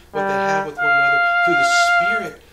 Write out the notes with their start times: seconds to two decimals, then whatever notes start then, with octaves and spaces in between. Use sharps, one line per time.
0.15 G3
0.80 F5